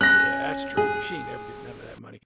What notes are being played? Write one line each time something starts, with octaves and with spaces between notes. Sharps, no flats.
C#4 F#6 A#6
G#4